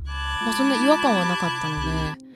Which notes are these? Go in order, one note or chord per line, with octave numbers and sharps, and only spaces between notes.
A5 B5 D6 F#6 G#6